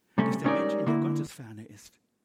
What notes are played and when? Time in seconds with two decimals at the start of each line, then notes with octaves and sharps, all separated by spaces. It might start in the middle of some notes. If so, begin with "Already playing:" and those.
0.18 C3 G3 A3 C#4
0.44 G3 G#3 C#4 D#4 A#4 D5
0.86 D3 A#3 E4